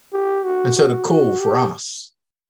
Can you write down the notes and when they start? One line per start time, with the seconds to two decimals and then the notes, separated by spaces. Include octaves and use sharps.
0.13 G4
0.45 F#4
0.76 F#4
1.08 F#4
1.40 G4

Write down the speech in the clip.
And so the call for us